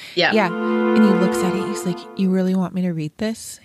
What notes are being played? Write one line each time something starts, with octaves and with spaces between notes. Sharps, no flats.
A3 B3 F4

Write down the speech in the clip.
Yeah. Yeah. And he looks at it. He's like, You really want me to read this?